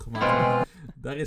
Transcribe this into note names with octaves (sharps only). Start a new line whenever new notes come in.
E4
B2 G#3 C4 F4